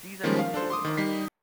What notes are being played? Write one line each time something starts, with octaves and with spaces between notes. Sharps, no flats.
D#3 F3 G3 G#3 A#3 C#4
F5
D4 A4 C5
C6 D6 D#6
D#3
G3 D#4 B6 C7